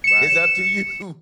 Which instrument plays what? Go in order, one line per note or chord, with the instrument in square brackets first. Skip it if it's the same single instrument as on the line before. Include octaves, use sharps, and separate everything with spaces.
[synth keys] C#7 E7